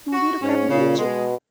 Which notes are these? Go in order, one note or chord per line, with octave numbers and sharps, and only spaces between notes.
F#4
G#2 C#4
A#2 C#3
B2 G#3